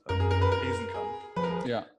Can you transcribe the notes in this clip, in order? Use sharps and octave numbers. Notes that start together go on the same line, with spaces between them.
F#2 A#4
G#4
A#4
B4
A#4
G#4
F3 B4
A#4
G#4